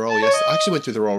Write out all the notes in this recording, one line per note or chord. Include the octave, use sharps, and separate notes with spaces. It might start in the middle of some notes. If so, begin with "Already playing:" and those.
A5
C#5
D#5